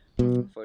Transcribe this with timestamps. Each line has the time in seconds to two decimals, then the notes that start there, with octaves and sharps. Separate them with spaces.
0.19 B2